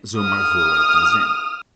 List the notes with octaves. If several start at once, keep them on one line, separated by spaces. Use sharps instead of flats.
D#6 F6